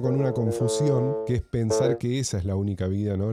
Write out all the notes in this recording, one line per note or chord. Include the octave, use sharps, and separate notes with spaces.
F#2
A2
A2
A#2
A2
A2
A#2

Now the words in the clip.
con una confusión que es pensar que esa es la única vida, ¿no?